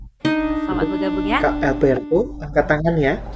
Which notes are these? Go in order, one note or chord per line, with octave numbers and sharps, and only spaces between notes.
D4 D#4 D#5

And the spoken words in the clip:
Selamat bergabung ya. Kak Alberto, angkat tangan ya.